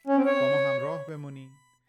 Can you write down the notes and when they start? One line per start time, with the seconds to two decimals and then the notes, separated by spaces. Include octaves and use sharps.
0.07 C#4
0.17 C4
0.26 C#5